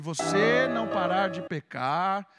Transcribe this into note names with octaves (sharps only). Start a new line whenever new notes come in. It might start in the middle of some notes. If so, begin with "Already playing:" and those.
G2 E3 E5
D#5
D5
C#5 D#5
C#5 D#5